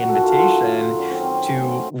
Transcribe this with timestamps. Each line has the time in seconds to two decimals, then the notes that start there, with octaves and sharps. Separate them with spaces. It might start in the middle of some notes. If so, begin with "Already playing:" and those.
Already playing: F#2 D#3 F#3 F#4
0.09 A4
0.23 F4
0.67 F#2 D#3 F#3
0.99 C#4
1.11 C4
1.55 A2 F#3